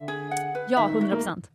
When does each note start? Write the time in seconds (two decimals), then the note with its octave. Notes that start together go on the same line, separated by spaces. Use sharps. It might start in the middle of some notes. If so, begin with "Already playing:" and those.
Already playing: D3 E5
0.08 G#4
0.31 F#5
0.55 B4
0.77 D#3 E5
0.89 D#3
1.01 F#4
1.12 A#3